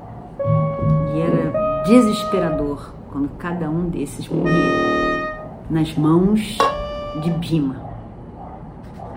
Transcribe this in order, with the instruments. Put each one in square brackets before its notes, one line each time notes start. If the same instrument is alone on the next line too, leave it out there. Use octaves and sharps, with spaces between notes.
[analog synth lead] C#5
D#5
[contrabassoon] D#1
[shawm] D#5
[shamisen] C#5 [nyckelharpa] D5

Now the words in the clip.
E era desesperador quando cada um desses morria nas mãos de Bima.